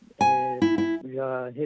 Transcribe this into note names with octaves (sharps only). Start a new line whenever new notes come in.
G#5
E4
E4